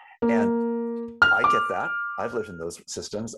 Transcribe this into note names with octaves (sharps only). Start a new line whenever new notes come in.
A#3
F6
D6